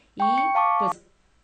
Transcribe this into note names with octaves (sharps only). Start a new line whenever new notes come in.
G5 C#6
C#7
F5 A5 C#6 D6